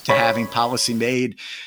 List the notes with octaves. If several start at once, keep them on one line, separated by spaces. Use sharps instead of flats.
C#5 B5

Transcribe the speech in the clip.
to having policy made